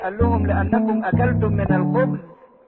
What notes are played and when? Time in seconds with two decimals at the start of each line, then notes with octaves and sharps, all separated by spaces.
0.20 F2 G3 B3 C#4
0.72 A3 B3
1.12 D1 G#2 E3 A#3
1.69 D3 F#3 D4